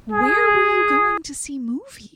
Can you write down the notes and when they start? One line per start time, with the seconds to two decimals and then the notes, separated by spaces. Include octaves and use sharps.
0.12 G#4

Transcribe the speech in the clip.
Where were you going to see movies?